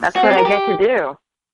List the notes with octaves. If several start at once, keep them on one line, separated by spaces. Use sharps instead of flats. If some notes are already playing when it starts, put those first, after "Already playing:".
F#4
C4
G4
A#4
G4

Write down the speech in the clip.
that's what I get to do.